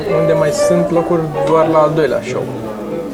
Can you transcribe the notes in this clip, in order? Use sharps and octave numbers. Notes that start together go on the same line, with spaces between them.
F#4 C5 D5
C#4 D5
E4 G4
A#4 C#5 D#5 G#5
A4 B5
E4 G4 B4 F#5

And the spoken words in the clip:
unde mai sunt locuri doar la al doilea show.